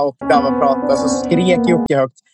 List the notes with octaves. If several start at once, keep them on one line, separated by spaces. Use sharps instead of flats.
C#4
B3
C4
D4
C#4
C4
B3
B3
A#3
G#3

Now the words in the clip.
och Dava prata så skrek Jocke högt.